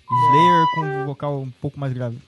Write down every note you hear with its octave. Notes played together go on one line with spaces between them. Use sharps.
B5
G4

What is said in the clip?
Slayer com um vocal um pouco mais grave.